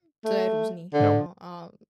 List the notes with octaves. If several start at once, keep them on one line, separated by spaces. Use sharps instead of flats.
A3
D3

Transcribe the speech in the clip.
To je různý. Jo. No, a